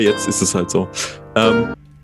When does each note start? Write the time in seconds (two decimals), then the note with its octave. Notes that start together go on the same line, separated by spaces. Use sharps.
0.06 G2 E3 A#3 C5
1.42 E2 D3 G3 A#3 E4 A#4